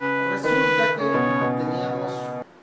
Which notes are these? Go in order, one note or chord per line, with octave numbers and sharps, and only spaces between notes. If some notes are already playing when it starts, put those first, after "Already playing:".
Already playing: C#3 B4
D#3 B4
C#3 C#5
B2
C#3
B2